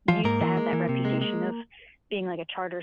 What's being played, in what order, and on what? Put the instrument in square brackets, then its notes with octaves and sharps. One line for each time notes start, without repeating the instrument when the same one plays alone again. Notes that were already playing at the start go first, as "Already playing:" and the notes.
[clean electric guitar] E3 F3 F4
G#2 A#3 A#4
E3
G#3
E3
C3
G#3
G#3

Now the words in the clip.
used to have that reputation of being like a charter